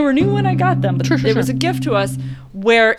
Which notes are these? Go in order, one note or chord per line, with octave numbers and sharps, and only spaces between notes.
C3 G3 C4 C#4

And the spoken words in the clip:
were new when I got them, but Sure, sure, it was a gift to us where